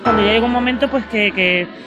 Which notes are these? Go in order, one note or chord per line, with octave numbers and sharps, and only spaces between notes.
D2 A#3 E4 E6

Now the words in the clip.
cuando ya llega un momento pues que-